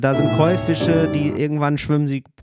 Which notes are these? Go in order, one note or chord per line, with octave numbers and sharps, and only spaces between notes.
B1 A2 E3 E5
C#5
F#1 F#2 D#3 G3 D5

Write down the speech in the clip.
da sind Keuffische, die irgendwann schwimmen sie